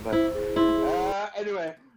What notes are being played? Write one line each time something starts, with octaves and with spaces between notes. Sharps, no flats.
E4 C5
G#4
E4 C6
G#4